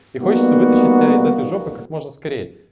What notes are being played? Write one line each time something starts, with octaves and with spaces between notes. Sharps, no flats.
G3 A#3 B3 D#4 F#4